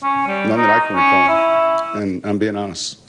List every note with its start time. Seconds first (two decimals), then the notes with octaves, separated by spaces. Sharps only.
0.03 C#4
0.27 G3
0.56 D#4
0.95 C#4
1.29 E4